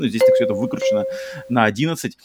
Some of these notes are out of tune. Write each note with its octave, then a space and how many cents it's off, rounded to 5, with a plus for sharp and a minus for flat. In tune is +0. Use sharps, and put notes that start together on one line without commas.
C5 -10
C5 +30